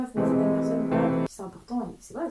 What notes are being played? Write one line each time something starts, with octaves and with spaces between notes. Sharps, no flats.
C3 E3 G#3 A3 C4
C3 E3 A3 C4